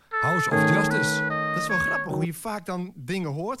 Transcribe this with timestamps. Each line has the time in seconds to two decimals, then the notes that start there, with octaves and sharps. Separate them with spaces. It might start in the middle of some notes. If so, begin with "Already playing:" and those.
0.12 A4
0.51 D#3 A3 C#4 G#4
0.90 B4
1.30 D#5
1.69 C#5
2.09 D#3 F#3